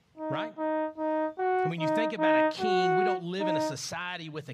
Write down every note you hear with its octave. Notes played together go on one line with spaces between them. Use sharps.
D#4
D#4
D#4
F#4
D#4
D#4
F#4
D#4